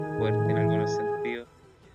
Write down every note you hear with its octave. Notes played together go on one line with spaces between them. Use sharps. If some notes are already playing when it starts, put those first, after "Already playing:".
Already playing: D#3 G#4
A2
E3